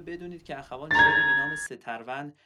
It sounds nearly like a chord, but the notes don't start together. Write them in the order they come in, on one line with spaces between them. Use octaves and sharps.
A6 A#5 G#6